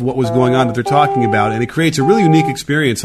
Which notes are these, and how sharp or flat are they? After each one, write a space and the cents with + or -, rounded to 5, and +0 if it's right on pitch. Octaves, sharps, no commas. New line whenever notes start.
E3 +40
G4 +10
G4 +30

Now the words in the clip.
what was going on that they're talking about, and it creates a really unique experience.